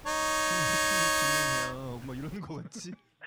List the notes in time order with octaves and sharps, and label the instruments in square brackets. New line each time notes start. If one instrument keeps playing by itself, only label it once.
[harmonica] D#4 C#5